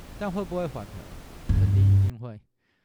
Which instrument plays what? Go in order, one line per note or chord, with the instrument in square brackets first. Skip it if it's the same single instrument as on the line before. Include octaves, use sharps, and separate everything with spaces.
[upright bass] G2